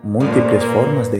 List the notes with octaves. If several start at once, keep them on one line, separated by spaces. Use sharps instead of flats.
D2 A#2 F3 D5
A#3 B4